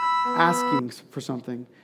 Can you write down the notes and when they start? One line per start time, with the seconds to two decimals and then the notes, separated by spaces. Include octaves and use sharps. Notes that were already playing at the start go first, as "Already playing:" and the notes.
Already playing: B5 E6
0.25 B3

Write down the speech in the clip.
asking for something.